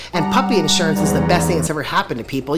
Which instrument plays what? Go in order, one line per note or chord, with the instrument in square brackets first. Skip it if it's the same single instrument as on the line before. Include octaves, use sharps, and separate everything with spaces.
[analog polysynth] G3 F#5 A#5 [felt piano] A5 D6
[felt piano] E2 D5 [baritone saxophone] G#2